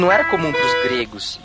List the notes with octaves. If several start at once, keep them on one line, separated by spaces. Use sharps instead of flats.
E4
B4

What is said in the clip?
não era comum para os gregos,